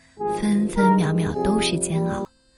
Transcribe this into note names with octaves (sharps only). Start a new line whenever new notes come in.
G#1 G2 F3 G#3 G#4
G2 D#3 G#3 A#4
F2 C3 G3 G#4
A#1 A#2 G3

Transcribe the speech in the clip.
分分秒秒都是煎熬；